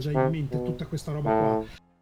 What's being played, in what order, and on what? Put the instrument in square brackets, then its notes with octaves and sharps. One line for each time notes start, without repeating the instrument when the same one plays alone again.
[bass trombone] C3
B2
A2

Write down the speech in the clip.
già in mente tutta questa roba qua.